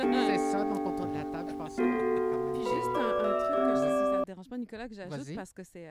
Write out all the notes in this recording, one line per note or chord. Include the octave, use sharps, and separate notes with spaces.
B3 D4 G4 A4 G5
B3 F#4 A4
B4 B5
D5 D6
E5 E6
C4 G4 D5 D6
D5 D6